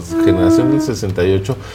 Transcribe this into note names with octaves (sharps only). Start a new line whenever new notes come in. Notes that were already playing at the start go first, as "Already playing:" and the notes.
E4
E4
D#4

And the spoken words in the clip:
generación del 68